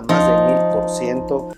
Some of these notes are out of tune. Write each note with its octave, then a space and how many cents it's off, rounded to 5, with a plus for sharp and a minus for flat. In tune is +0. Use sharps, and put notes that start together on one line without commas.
F3 +0 D#4 +0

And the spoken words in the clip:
más de mil por ciento.